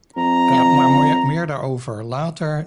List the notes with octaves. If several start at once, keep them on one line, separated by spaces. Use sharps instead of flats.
F2 A#5